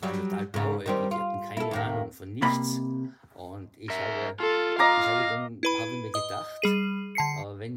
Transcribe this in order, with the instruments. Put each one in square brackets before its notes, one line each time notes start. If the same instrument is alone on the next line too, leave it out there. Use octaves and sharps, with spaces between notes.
[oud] F#3 G3
G#2 C#3
D#3 G3 C4
F4
E4 A4
D#2 A2 A#3
[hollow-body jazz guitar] C3 A#3 B5
[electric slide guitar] A#4 E5
[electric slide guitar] F4 [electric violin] A4
[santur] D#5 A#5 D6 [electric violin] F5
[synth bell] E4 B4 B5
D#5 D#6
G3 G#4 D#7
D3 A5 C7 C#7